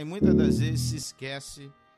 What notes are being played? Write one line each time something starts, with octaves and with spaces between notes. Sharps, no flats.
E2 D3 F#3 A3
E1